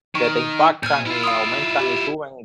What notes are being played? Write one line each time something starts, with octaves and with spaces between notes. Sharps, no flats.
D#3 C#6
A#2 G#5 F6 G6
E4 F4
F5 C6 D#6
G4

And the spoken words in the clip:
que te impactan y aumentan y suben.